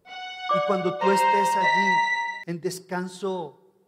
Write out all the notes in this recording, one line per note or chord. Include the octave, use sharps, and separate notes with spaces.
F#5
D5 D6
C5 A#5
D#5 B6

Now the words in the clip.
Y cuando tú estés allí en descanso